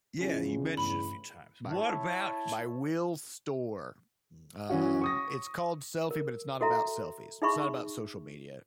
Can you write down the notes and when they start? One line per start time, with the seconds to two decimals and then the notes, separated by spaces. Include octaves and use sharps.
0.19 E2 C#3 F3 C#4 F4
0.77 G2 A3 B5
1.71 E4 C#5 A5
4.69 E3 C#4 F#4
5.01 C#6 D#6 A#6
6.11 A#4
6.61 F#4 A4 E5 A#5
7.42 D#4 G#4 E5 B5 C#6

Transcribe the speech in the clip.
yeah, you mentioned it a few times. By- what about it? by Will Storr. Um, it's called Selfie, but it's not about selfies. It's not about social media.